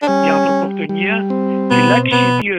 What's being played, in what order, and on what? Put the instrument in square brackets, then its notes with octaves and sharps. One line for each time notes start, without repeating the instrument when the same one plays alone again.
[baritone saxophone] D4
[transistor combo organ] G3 [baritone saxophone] C#4
[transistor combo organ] G3
G3
C4
[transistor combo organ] B2 [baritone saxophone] B3
[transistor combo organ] B2 [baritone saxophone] B3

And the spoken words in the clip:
για ανθρωποκτονία, φυλάξη δύο